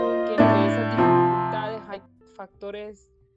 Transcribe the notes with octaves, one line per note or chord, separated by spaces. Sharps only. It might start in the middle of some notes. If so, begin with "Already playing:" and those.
Already playing: A#3 F4 C5 D#5
A2 A3 D4
C3 F3 C4